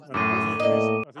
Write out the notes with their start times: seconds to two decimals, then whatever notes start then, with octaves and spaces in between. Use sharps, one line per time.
0.14 F#2 A2 D6 D#7
0.60 A2 A#3 D#5